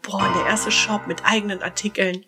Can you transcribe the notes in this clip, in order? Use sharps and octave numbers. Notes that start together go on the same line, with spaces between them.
C2 A#5 C6 D6 D#7 F#7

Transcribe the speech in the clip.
Boah, der erste Shop mit eigenen Artikeln.